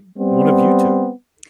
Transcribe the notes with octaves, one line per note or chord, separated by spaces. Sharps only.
G3 B3 C4